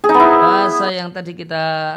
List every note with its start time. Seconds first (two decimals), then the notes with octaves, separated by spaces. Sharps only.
0.04 G#4
0.09 D#4
0.14 B3
0.20 E4